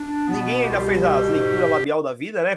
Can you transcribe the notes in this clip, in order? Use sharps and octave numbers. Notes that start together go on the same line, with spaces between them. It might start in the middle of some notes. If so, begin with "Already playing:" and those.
Already playing: D4
B2 B3
C2 G4
F4
G4
B2
G#2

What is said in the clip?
Ninguém ainda fez as leituras labial da vida, né?